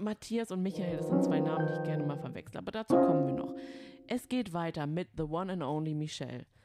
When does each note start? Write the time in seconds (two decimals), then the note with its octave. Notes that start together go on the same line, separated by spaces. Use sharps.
0.70 D#3 F3 B4
1.10 F#3 C4 C#4
1.57 G5 G6
2.90 C4 C#4 E4 F4 D#5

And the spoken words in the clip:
Matthias und Michael, das sind zwei Namen, die ich gerne mal verwechsel. Aber dazu kommen wir noch. Es geht weiter mit The One and Only Michelle.